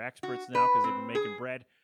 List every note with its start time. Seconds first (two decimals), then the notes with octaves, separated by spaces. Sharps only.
0.23 F#4
0.55 B4
0.84 C4
1.15 G#4